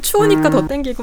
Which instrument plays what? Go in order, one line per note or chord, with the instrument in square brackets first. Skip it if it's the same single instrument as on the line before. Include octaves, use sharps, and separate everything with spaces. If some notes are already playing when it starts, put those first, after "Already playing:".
[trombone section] D#3